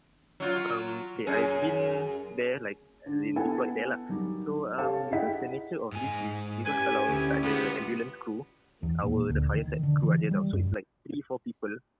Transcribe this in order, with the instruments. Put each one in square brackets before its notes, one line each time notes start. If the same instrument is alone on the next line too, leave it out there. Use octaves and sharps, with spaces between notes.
[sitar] F#3 F4
F#2 G#4
[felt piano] D3
B3 E4 A4 F#5 G#5
D#3 F#3 G3
G4 A4 C#5 F5
E4 G#4 D#5 F#5 G5 B6
[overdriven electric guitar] G#2 G#5
[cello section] C#4 E4 G4 [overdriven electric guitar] B4 [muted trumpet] G#5
[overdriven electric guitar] D2
[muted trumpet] B3 [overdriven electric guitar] F4 B4
[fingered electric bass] E2
A#2
D2
D#3
D3
E3
G3
F#2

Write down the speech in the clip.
um okay, I've been there like as in deployed there lah. So um because the nature of this is because kalau tak ada ambulance crew, it's our the fire set crew aja tau. So it's like three four people.